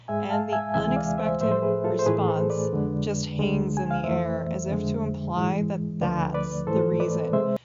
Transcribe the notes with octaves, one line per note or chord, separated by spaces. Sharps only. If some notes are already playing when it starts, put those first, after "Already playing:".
G#2 G#3 E5 G#5
F5 A5
E5 G#5
D2 C3 E3 G#3 E5 G#5
D5 F5
C5 E5
A2 F3 A3 C5 E5
C5
G#4 B4
F4 A4
C5
A2 E3 A3 G#4 B4
A4 C5
B4 D5
F2 D3 G#3
D2 D3 G#3
G#5
F5
F2 E3 A3 C5 E5
F2 D3 G#3
G#2 E3 G#3
D2 D3 F3 A3 B4 D5
B4 D5
G#2 E3 A3 A4 C5
B4 D5
C3 G#3 C5 E5